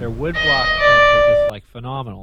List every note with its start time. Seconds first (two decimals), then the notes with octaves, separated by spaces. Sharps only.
0.35 D#5
0.79 D5